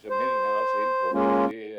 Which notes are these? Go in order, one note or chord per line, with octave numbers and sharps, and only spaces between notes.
C5
G#3 A#3 C#4 F4